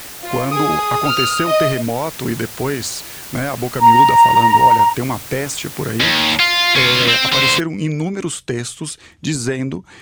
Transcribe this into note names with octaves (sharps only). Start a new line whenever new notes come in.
F4
G#4 D#6
F6
D#5
A#5
D#2
F4
C#4 F4
C4
D3 C5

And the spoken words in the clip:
quando aconteceu o terremoto e depois né, a boca miúda falando, olha, tem uma peste por aí, é, apareceram inúmeros textos dizendo